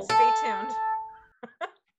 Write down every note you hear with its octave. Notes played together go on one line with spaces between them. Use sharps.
A4